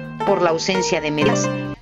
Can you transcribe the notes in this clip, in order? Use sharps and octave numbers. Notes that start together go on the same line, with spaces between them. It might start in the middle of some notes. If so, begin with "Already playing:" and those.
Already playing: D#3 A#3 C5
A4
G4
A#4
C3 G3 D4 G4 C5
D5
C5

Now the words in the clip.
por la ausencia de medidas